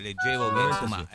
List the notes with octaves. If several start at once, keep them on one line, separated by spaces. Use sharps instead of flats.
F#5
C#5
B4
G3